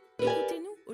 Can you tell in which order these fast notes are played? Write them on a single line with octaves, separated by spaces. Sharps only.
B4 A#4 G4 G#5 D5